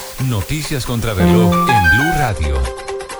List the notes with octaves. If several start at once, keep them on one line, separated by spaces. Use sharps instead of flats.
F3
D6
G#5
G6
F#5